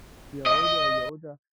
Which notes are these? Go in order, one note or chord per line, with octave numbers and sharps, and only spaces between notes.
D#5